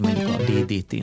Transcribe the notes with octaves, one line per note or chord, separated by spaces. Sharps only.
A3
G3
A#3
B2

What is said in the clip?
mondjuk a DDT